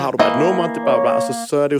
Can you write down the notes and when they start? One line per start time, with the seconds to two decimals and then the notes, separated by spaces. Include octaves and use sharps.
0.19 E3 A#3 D#5 E5
0.84 C#5